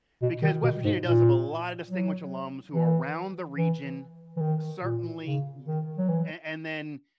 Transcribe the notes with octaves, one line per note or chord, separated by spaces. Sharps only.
B2
D#3
B2
G#2
A#2
F#3
E3
E3
E3
D#3
A#2
C#3
D#3
F#3
E3